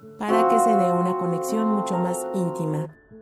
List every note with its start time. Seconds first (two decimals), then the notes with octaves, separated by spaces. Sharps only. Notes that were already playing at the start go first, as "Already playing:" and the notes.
0.28 F3 C4 F#4
1.49 A3 C4
1.93 A#4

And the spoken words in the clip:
para que se dé una conexión mucho más íntima.